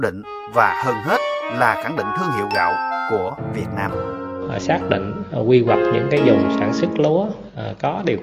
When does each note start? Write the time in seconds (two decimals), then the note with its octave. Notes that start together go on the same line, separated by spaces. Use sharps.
0.24 G#4
0.54 G4 A#5
1.06 D5 C#6
1.44 D#4 E5
1.97 F#4 G#5
2.51 C4 A5 G6
2.91 F5
3.37 F1 A2
3.89 F#2 A#4 C5 E6
4.80 A#4 E6
5.67 F4 G#4 C5
6.17 E3 G#3 A3 C#4 A#4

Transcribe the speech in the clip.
định và hơn hết là khẳng định thương hiệu gạo của Việt Nam. Ờ, xác định ờ, quy hoạch những cái vùng sản xuất lúa ờ, có điều